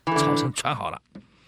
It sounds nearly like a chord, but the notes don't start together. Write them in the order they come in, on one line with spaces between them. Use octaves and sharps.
E3 A3 D3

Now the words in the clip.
曹参穿好了。